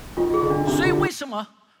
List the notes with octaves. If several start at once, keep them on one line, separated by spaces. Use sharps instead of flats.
D#3 F4
G#4
D3
D4
C3 D4
D3 F4